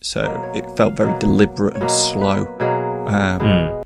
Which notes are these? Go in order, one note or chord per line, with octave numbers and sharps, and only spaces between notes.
B2 F#3 A#3
C#5
F5
B2 F#3 A#3
C#5
B2 F#3 A#3 D#5
B4
B2 F#3 A#3 G#4
B2 G#3 B3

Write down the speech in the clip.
So it felt very deliberate and slow. Um, Mm.